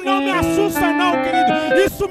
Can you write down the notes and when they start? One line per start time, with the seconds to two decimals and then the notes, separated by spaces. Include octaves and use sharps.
0.05 C#4
0.32 E3
0.75 D4
1.12 C4
1.33 F#5
1.49 D#4
1.71 C5